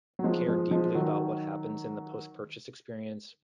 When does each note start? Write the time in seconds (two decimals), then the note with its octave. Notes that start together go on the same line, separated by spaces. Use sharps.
0.19 F#3
0.24 F3 G#3
0.48 F3 G#3
0.71 F3 G#3
0.95 D#3 F#3